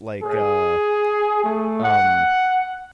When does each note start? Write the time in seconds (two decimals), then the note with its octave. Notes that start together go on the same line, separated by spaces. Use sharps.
0.23 G#4
1.44 A3
1.84 F#5